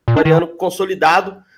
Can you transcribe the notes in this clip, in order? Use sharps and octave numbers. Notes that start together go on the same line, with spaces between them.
A#2
D4
D#3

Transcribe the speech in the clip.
Mariano consolidado.